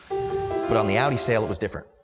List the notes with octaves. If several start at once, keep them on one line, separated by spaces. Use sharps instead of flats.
G4
G4
E4
F4
G4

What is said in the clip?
But on the Audi sale, it was different.